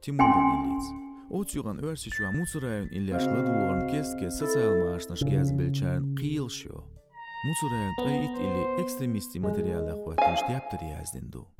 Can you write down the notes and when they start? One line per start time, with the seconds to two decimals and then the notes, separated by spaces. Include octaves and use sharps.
0.19 C#4 G5 G#5 C6
2.12 A6
3.12 C#3 C4 F#4 D#5 F5
4.41 E4 A4
5.21 C#3
7.13 A#5
7.98 B3
8.35 C5
9.43 G#3
10.18 F5 G#5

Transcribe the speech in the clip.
Тимуран илиц. Отюган өрсичуа Муцураевн илляшлы дуғырн кестке социал маашнаш кез белчарн қиыл шо. Муцураевн тғай ит или экстремисти материалы хваттын штяптыр яздинду.